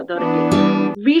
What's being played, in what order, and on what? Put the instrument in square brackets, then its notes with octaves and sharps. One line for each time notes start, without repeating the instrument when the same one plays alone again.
[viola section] E3 B3 D4
[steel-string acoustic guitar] G3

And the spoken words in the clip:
authority. We